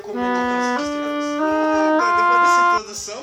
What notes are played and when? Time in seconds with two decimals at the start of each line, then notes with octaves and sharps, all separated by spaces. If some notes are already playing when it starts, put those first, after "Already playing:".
0.14 B3
0.77 D4
1.39 D#4
1.99 F4